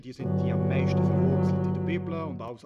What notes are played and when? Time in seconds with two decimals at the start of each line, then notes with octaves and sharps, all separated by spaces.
0.21 G1 F#3